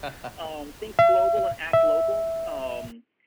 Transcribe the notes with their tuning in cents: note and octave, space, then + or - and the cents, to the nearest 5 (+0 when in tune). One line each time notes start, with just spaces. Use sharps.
E5 +45
E5 -5